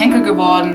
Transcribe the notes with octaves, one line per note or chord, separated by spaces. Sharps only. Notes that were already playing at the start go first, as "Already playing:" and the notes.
Already playing: D4
E4
D4
E4